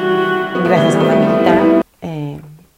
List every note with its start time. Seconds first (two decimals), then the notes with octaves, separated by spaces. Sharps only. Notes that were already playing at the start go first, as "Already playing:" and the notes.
Already playing: E3 G3 F#4
0.55 B3
0.65 A3
0.76 E3 G3
0.88 G3 B3
1.00 A3 C4
1.12 G3 B3
1.23 G3 B3 E4
1.46 G3 B3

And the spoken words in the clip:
gracias a una amiguita eh,